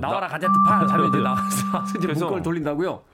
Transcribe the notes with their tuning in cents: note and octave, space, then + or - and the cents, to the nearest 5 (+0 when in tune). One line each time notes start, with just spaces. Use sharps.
G3 +0 D6 +0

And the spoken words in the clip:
나와라 가제트 팔 하면 이제 나와서 이제 문고릴 돌린다고요?